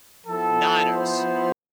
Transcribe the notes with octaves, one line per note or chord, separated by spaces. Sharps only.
F3 B3 E4 A4
C5